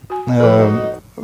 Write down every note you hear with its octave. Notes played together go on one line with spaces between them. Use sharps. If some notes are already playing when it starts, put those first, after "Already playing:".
F#4 G#5
F3 A4 B4
D#4 F#4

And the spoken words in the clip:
äh,